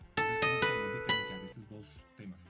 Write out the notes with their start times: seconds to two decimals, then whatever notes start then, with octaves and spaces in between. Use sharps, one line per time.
0.17 A4
0.42 D#5
0.62 B4
1.09 B5